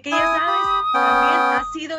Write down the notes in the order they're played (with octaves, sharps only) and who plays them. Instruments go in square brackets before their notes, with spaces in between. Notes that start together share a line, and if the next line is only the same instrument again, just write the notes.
[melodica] E4 G#5 [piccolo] D#6
[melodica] G4 B5
B3 C#4 G5